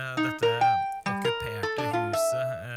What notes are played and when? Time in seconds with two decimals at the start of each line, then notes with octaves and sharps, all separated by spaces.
0.17 D#4
0.43 A#4
0.61 G5
1.06 G3
1.25 A#4
1.63 A4
1.78 D4
1.93 F4
2.13 E5